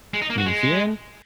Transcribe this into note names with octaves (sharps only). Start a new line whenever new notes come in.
G#3
D#4
A#3
F#4
G#3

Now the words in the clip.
1100